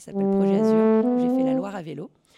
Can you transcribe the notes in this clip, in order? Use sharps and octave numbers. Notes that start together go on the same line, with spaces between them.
G3
A3
B3
C4